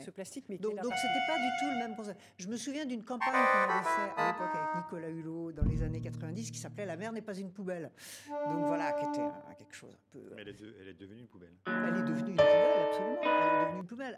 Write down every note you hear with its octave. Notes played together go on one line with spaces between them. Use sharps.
F5 F#5
G5 A5 A#5 C6 C#6
B4 C5 D5 D#5 F#5 G5
F#4 G4 A4 B5
E4 B4 E5
G#3 A#3 A5 B5 D#6
D#4
A#2 D#3
D4
D#2 F#3
D#4 A4 D5
D#4 B4